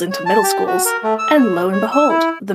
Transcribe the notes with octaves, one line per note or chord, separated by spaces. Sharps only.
C#5
A5
G4
F#4
A#4
A3
E6
C#5
C#5
E6
E4